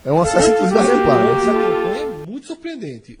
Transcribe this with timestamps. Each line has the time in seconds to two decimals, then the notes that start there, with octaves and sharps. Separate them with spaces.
0.24 A4 F5
0.71 A#3 F#4 G4
1.50 F4 A4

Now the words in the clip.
É um acesso, inclusive, exemplar, né? da campanha é muito surpreendente.